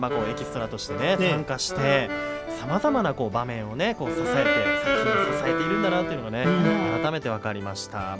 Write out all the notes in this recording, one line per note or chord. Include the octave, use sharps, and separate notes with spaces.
D3
D3
F#3
A3
G3
D4
E4
D4
A3
E3
E3
B3
C#4
D4
D4
C#4
A3
A3
G3
D3
E3
D3
E3